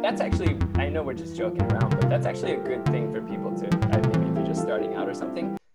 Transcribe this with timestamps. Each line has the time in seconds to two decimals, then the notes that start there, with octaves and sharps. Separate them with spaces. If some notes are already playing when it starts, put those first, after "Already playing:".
Already playing: A#3 D4 F4
0.10 E3 G3
0.32 F2 E3
0.46 G2
0.61 F2
0.75 F2 F3
1.17 E3
1.38 F3
1.59 G2 G3 A#3
1.70 A2
1.81 C3
1.91 D3 A#4
2.01 C3 F4 A4
2.23 A4 C5
2.43 G4 A#4
2.65 E4 G4
2.86 D3 F3 A3
3.19 A3
3.29 E3 G3
3.51 F3
3.71 E3 F3 G3
3.82 A2
3.92 A2 F3 A3
4.03 C3
4.13 E3 A3 C4
4.35 E4 G4
4.57 F4 A4
4.78 E4 G4
4.98 D4 F4
5.21 C4 E4
5.41 E3 G3